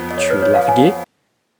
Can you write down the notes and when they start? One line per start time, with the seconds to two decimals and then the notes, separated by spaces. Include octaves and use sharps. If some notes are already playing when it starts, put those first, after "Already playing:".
Already playing: F2 F3 B3 F4
0.11 D#5
0.17 C#5
0.30 B4
0.42 C#5
0.55 F5
0.68 G#5
0.87 F#5